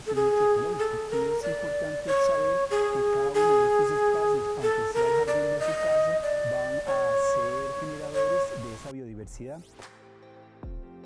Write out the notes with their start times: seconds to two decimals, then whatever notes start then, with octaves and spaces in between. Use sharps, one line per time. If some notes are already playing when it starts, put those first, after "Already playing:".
0.07 A4
0.15 G#4
0.79 A4
1.11 A#4
1.43 D5
2.07 C#5
2.71 G#4
3.34 G#4
4.62 A4
4.94 A#4
5.27 D5
5.59 D#5
6.23 D5
6.86 C#5
8.14 C#5